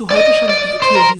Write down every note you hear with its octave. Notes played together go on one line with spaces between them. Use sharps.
D5
D#5
D5
C5
A#4